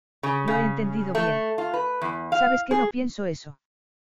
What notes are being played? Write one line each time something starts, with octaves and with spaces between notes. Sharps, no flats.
C#3
C#3
A3
F4
B4
E2
F5
G#4